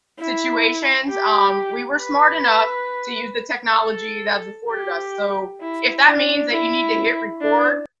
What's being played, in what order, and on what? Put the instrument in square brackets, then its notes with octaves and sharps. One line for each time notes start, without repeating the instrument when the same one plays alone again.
[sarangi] E4
G4
B4
A4
G4
E4
D4
E4
D4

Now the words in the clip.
situations, um, we were smart enough to use the technology that's afforded us. So if that means that you need to hit record